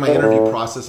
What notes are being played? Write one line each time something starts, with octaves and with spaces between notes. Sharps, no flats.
D3
E2
A2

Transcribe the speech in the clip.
my interview process,